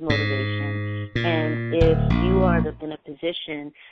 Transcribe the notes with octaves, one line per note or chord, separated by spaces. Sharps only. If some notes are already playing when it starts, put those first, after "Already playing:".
G#2
A#2
D1
A#1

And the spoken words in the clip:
motivation. And if you are in a position